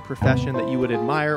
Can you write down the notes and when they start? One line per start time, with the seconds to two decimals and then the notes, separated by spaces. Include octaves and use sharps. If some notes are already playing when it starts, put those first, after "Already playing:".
0.21 D#2 G#2 C3 B3
0.54 E4 C5
0.93 F4 G#4